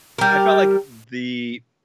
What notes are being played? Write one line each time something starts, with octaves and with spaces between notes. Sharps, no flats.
G3 A#4